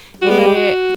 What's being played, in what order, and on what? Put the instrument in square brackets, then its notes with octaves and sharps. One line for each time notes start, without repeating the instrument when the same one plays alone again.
[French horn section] G3 [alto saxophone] F#4
[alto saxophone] B3
A#3
G4
F#4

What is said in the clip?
Eh,